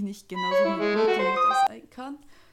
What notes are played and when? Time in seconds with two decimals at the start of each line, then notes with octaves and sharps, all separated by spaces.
0.36 B5
0.51 C#5
0.64 E4
0.79 G#3
0.95 A3
1.07 F#4
1.19 C5
1.36 D#6
1.50 G5